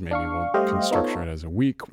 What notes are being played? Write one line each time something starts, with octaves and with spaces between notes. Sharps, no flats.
D4 F5 C#6
G3 A3 G4 C5 D#5 F5
B3 D#4 F4 A4 C#5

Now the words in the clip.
Maybe we'll structure it as a week.